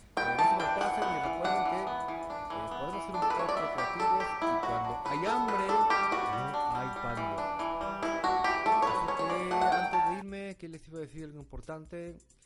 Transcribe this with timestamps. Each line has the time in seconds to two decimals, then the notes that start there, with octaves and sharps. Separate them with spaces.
0.17 B3 G5
0.39 E3 A5
0.60 D4 G5
0.81 E3 F#5
1.02 B3 F#5
1.23 E3
1.44 D4 F#5
1.65 E3
1.87 B3
2.08 E3
2.30 D4
2.50 E3
2.71 B3
2.93 E3
3.14 D4
3.22 A4
3.30 B4
3.35 E3 C#5
3.49 D5
3.57 B3 E5
3.78 F#3 G4
3.99 D4 A4
4.20 F#3 G4
4.42 B3 E4
4.63 F#3 F#4
4.84 D4
5.05 F#3 B4
5.26 B3 A4
5.48 G3 B4
5.69 D4 A4
5.90 G3 G4
6.11 B3 F#4
6.33 G3
6.54 D4
6.75 G3
6.96 G3
7.17 E3
7.38 D4
7.59 E3
7.81 G3
8.03 E3 E4
8.23 D4 F#4
8.44 E3 G4
8.66 A3 A4
8.82 C#5
8.87 F#3 B4
9.08 C#4 C#5
9.19 C#5
9.29 F#3 D5
9.51 A3 F#5
9.61 F#5
9.72 F#3 G5
9.93 C#4 A5